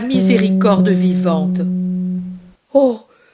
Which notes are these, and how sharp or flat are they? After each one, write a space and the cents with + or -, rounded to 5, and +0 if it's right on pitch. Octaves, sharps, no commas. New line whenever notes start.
F#3 +40
F#3 -25